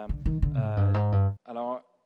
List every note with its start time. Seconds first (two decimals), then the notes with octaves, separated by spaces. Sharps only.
0.09 D3
0.26 D#3
0.42 D3
0.61 G#2
0.77 G2
0.94 G#2
1.12 G2